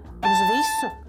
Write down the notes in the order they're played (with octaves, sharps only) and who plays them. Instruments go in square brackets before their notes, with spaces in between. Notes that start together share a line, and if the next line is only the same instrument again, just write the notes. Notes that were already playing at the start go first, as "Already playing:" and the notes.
[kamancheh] A5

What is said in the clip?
uz visu